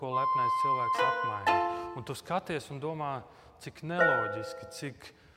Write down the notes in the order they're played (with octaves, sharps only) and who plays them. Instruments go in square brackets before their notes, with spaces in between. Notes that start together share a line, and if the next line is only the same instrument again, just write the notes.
[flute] C6
[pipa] A#3 B4
F4 A4 A5
[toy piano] B4 C5 E5 G#5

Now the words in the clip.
ko lepnais cilvēks apmaina. Un tu skaties un domā, cik neloģiski, cik,